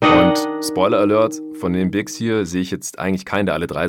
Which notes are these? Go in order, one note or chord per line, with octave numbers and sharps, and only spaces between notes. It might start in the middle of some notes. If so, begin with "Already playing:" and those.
D#3 D4 D#5 F#5